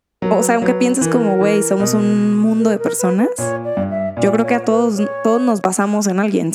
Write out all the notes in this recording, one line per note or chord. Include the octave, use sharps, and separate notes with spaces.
F#3 A#4
B4
A#4
F#3 B4
E3 A#4
E3
B2
A#4
A#4
B4
B4
A#2 C#5
D5
G2
E5
A#2 D5
C#5
B4
C#5